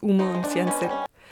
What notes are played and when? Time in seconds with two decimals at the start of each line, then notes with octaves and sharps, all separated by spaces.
0.19 F3 D#4
0.35 G#3
0.44 D4
0.51 G#3
0.67 B2 C#4
0.83 G3
0.91 C#4